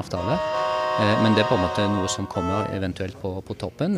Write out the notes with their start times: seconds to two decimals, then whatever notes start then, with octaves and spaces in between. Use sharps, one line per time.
0.16 C#5 D#5 A#5
0.53 F#4 C5
2.35 A4 E5